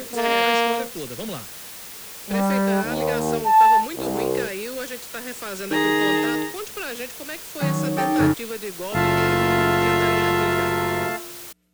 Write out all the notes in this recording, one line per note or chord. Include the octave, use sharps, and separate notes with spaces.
A#3
G3
D#2
A5
C2
D#3 G#4 A#5
D#3 F#3 C#4
D#4 G4 A4 G5
F2 C#3 A4 A#4 G#6
F#1 A3 F4 E5 F5 A5